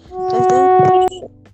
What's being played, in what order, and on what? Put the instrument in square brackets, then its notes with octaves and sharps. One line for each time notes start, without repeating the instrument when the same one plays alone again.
[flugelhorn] F#4